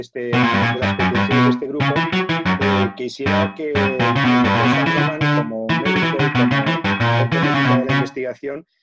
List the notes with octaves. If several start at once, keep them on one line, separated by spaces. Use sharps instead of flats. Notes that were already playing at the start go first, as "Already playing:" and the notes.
B2
A#2
G2
A#2
G2
F#2
G2
B2
C#3
E3
F#3
E3
F#2
G2
G2
G2
A#2
C#3
B2
G2
A#2
B2
C#3
E3
D3
D3
E3
F#3
F#3
E3
D3
B2
C#3
E3
G2
A#2
E3
D3
C#3
B2
C#3